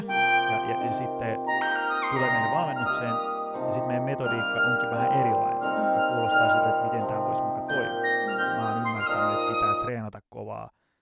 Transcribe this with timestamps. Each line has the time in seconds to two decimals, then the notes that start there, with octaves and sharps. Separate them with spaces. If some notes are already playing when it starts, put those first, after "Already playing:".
Already playing: A#3
0.08 C3 F3 C4 F4 G5
0.77 C3 D#3 C4 F4
1.47 A#3 G4 D#5 A#5
1.62 G6
1.75 F6
1.89 D#6
2.03 C6
2.16 C3 G3 C4 D#4 A#5
2.76 F6
2.85 A#3 D#4 G4 D#6
3.54 C3 F3 D#4
4.23 G3 A#3 G4 F6
4.93 A#2 G3 C4
5.61 G3 C4 D#4 A#4 F6
5.97 F6
6.31 A#2 G3 D#4 C5
6.99 C3 F3 C4
7.69 A#2 A#3 G4 G6
8.04 A#6
8.28 F6
8.38 D#3 C4 G4 G6
8.61 D#6
8.85 C6
8.99 F6
9.07 A#2 F3 D#4 A#4 D#6